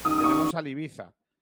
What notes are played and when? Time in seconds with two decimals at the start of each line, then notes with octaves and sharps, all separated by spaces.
0.05 D#3 D#6
0.18 D#6
0.24 D#3 C#6